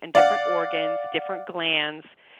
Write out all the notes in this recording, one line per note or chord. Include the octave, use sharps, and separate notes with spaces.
D5 F5 F#5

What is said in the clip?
and different organs, different glands.